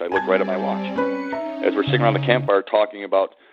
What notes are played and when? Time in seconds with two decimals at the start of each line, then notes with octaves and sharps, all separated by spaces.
0.12 G3 C4 D5 G#5 A5 G#6
0.96 C#4 B4 C#7
1.33 C#4 D#4 E5 A#5
1.87 C#3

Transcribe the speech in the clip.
I looked right at my watch as we're sitting around the campfire talking about